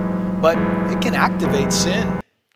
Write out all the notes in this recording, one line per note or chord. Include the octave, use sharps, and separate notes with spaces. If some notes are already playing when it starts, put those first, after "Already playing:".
Already playing: A#1 G#2 E3 F#3 G#3
A#1 G#2 E3 F#3 G#3
F1 E2 C3 E3 G#3